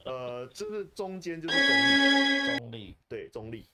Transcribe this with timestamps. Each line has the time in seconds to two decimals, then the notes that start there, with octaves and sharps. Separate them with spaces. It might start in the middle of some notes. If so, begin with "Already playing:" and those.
1.49 C#4 G#6 B6